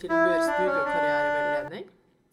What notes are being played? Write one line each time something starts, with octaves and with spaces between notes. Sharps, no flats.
E4
E4
D4
C#4
D4